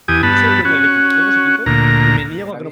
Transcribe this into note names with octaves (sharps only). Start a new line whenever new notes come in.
E2 G4 G#5 D#6
G2 B3 A5 B5
C#4 F#4
D2 A#2 A#5